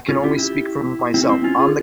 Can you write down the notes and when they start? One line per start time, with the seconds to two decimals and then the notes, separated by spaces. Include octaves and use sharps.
0.09 C#4 F4
0.24 E4 G4
0.38 E4 G4
1.14 C4 E4
1.22 C#4
1.29 C4 E4
1.44 C#4 F4
1.59 F4 G#4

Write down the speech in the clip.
can only speak for myself. I'm the